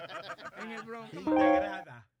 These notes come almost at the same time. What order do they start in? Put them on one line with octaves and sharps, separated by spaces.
D#4 C5 G5 C#5 F5